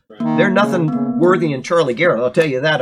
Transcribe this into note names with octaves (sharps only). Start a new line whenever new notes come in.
D#3 A#3
C#3
B3
C#3 A#3
D#3